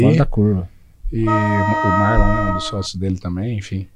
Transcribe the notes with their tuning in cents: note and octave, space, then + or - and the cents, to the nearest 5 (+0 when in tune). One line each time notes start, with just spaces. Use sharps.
D#4 +0 D#5 +30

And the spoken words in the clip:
Fora da curva. E o Marlon, né? Um dos sócios dele também, enfim.